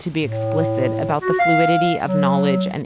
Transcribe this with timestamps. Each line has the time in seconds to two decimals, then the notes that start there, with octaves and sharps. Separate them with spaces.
0.20 A2
1.21 F#4
1.39 F5
2.06 F#3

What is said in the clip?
to be explicit about the fluidity of knowledge and